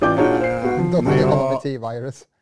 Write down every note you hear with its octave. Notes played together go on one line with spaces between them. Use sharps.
A1 F4 D5 D6 G6
D4 D#4 F4 F#4 G#4 C#5
C5 C7
B3 F#4
F3
G1 D3 G3 F#4 F#5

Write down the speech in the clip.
eh, doktorn när kan komma med jag, T-virus.